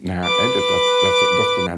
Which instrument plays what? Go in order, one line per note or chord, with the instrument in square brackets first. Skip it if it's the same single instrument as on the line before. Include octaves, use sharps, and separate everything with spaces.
[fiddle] B4 D6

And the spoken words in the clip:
naar, hè, dat, dat, dat de dochter naar